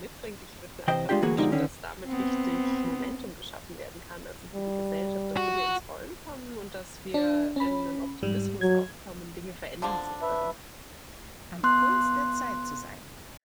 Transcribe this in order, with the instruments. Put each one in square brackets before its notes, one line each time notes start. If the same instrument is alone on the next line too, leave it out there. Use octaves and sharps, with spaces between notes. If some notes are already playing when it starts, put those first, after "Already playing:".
[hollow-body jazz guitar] C3 E3 C5 D#5 G5
G#3 A3 D4 F4 G4 G5
D2 A2 E3 A#3 F#4 G#4
B2 D3 F3 G#3 D#4 G4
D3 D#3 C#4
[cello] B3 C4
[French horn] G3
[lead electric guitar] F#4
[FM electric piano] D4
C#4 B5
G#2 G3
[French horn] F#3 [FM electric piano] G#6
[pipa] D3 F3 D4
[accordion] B4 E5
[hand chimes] B3 C6 F#6